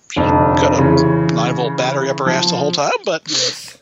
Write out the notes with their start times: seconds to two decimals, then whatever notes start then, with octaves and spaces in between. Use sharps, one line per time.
0.16 F1 F2 D3
0.78 C#3 E3 C#4
2.26 F3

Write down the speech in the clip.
She's got a nine volt battery up her ass the whole time, but